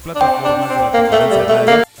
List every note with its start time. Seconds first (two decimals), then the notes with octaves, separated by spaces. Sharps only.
0.15 D4
0.21 C4 G5
0.45 D4
0.70 C4
0.94 A#3
1.13 A3
1.31 G3
1.49 A3
1.68 A#3